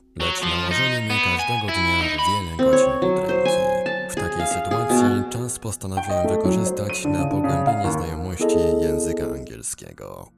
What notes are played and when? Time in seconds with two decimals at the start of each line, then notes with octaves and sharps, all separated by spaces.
0.20 F#3
0.43 F3
0.71 D#4
1.10 B3
1.39 G#5
1.68 E4
2.01 D#4
2.19 B5
2.59 C4
2.73 C#5
3.02 F#3
3.29 C5
3.45 G#5
3.86 A5
4.17 G#4
4.39 F5
4.51 F5
4.71 G#4
4.90 B2
5.97 G5
6.10 D#5
6.24 A3
6.45 F#3
6.66 C5
6.89 D#7
7.04 D3
7.19 C#3
7.30 D3
7.44 C#3
7.67 F5
7.84 D#2
8.40 B3 E4 G#4 A4 D#5